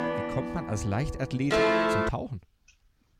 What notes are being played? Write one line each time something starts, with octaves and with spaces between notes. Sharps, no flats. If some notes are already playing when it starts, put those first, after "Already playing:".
Already playing: E3 B3 D4
F3 A3 E4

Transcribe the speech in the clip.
Wie kommt man als Leichtathlet zum Tauchen?